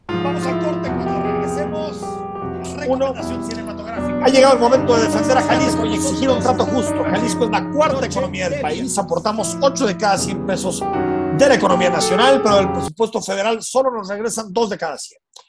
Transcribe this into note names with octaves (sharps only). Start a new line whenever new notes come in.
G#2 F3 F4
F4
E4
E2 C3 F3 F#4
G4
G#4
G4
A#2 G3 G#4
G4
G4
F2 C3 F3 F#4
E2 B2 G3 E4
E2 B2 F#3 D4
D4
D4
G2 D3 G3 D#4
D#4
D4
D#4
F2 C#3 F3 D#4
G2 D#3 F#3 D4
D4
D#4
F#2 C#3 F3 D#4
F2 D3 G3
B2 F#3
A2 F3 E4
E2 C#3 E3 G3
G4
F#2 D#3 F#3 F#4
A#2 F#3 G4
A4
G#4
F2 C#3 F#3 G4